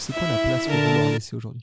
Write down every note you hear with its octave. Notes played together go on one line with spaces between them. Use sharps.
E4 E5
D3 A#4 A5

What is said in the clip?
C'est quoi la place que vous leur laissez aujourd'hui?